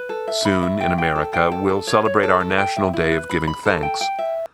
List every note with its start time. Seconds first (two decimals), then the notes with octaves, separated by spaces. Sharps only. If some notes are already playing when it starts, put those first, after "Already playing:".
Already playing: B4
0.09 A4
0.28 E5
0.45 B5
0.63 E5
0.81 G5
0.98 G5
1.16 A4
1.34 G5
1.52 A4
1.70 A4
1.87 C#5
2.05 C#5
2.23 A4
2.40 A4
2.58 G5
2.76 E5
2.93 E4
3.12 B4
3.29 B5
3.47 B5
3.65 A4
3.83 G5
4.01 G5
4.19 E5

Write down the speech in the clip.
Soon, in America, we'll celebrate our National Day of Giving Thanks.